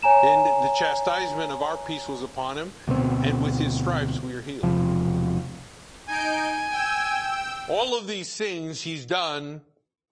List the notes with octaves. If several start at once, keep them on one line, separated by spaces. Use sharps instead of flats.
C#5 G#5 A#5 E7
D2 B2 G#3 C4
E1 C3 F3
D#4 G#5 G6 D7
G5 E6